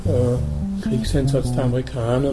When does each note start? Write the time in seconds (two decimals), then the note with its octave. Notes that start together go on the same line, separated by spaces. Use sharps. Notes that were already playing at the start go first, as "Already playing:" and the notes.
0.05 G2
0.36 D2
0.62 G3
0.85 A3
1.04 F1
1.24 C#3
1.45 B2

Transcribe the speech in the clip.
äh, Kriegseinsatz der Amerikaner